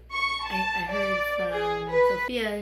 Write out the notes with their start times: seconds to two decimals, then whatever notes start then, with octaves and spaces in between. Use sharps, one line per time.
0.11 C#6
0.44 A5
0.91 D5
1.53 G#4
1.91 B4